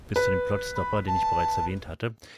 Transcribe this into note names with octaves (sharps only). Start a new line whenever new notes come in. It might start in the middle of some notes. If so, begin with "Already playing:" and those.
B4
B5
A5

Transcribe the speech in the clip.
Bis zu dem Plotstopper, den ich bereits erwähnt hatte,